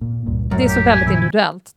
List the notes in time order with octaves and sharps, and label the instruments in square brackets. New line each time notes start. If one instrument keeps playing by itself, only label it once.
[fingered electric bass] A#2
C#2 G2 A#2
[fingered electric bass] A#1 A2 [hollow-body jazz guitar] F#2
[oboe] G4
G#5
[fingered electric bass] A#2 D#3 F#3 [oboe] E4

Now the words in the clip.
det är så väldigt individuellt.